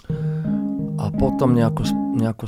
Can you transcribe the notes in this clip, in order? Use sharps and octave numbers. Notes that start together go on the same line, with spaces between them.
D#3
G#3 C#4
D#3
G#3 C#4
D#3
G#3 C#4